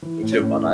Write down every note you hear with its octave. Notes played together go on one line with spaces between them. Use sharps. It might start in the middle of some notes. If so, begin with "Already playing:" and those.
E3
A2
C#4
A2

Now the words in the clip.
i klubbarna?